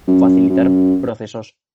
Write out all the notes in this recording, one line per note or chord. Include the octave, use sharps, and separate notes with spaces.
F#2
F#2